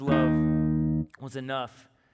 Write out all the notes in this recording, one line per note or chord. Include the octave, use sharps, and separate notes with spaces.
D#2 D#4